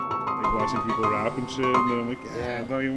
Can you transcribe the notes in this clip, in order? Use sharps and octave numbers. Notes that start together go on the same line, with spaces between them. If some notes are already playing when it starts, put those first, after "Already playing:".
Already playing: C#6 E6
C#6 E6
C6 D#6
C6 D#6
A5 C#6
D#6
C#6
C6 D#6
C#6
C6 D#6